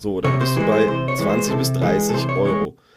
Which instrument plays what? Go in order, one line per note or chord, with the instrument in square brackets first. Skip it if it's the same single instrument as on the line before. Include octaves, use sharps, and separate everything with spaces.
[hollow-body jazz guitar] C3 C#5
C5
E3 G#3 C5
C5
C3 C5
C#5
E3 G#3
C5
C5
C3 A4
E3 G#3
A4
C3 C5
C#5
E3 G#3 C#5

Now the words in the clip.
So, dann bist du bei 20 bis 30 Euro.